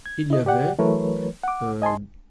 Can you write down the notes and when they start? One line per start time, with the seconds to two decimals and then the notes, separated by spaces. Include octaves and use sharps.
0.06 G#6
0.30 E4 D#5
0.46 G4 D5 F#5 G5
0.79 E3 F#3 A3 A#4 B4 C#5
1.43 F#5 D6
1.82 D#5 G#5 A5 C6